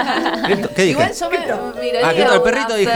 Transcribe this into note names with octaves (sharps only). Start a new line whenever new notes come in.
A3 B3 D4 E4 F4 G4
D5 A#5
G3 E4 G4 C#5
C#3 E3 B3 F#4 G#4
B4 D#5 A5
E4 F#4 B4 F#5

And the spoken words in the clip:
Crypto, ¿Qué dije? Igual yo me miraría Ah, Crypto, el perrito dije.